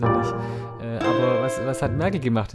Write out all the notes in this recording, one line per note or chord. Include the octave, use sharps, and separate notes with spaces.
A#2 G3 D5
E4 C5